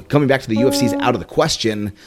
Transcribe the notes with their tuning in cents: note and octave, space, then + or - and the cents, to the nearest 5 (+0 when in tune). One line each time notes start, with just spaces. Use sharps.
C#4 +25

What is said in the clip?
coming back to the UFC is out of the question.